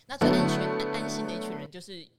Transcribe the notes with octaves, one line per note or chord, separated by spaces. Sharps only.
D3 F#3 A3 B3 E4